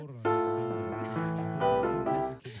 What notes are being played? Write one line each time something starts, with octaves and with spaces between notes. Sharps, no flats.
A2 F4 A4
A2
A2
A2
E3
A2
C2 G4 B4
C2 F4 A4
C2 E4 G4